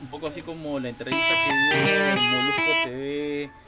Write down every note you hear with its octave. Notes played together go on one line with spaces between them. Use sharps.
E4
A5
C#3 G4
G3
G#4
E4